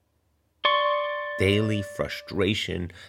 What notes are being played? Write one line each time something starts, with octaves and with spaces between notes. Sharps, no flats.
D5 C6 C#6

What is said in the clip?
Daily frustration,